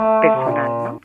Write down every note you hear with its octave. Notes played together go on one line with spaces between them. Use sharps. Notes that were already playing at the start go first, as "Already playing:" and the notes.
Already playing: A3
C3
A#2